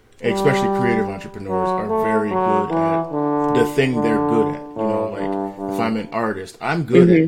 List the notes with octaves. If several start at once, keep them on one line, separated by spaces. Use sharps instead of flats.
G3
F#3
A3
F#3
E3
D3
D3
A2
G2
G2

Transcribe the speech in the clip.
especially creative entrepreneurs, are very good at the thing they're good at. You know, like if I'm an artist, I'm good mm-hmm.